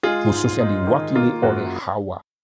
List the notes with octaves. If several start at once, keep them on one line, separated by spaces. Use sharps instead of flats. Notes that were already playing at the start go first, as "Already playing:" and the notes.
G#3 F4 G#4
G#2
D#4
D#3
A#3 F4
F#2 F#4